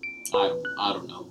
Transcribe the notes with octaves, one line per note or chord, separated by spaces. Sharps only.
D7
B4
F#6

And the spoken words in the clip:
I don't I don't know.